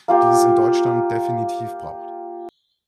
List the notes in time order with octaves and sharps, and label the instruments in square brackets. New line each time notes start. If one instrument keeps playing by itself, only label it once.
[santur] A#3 F4 G4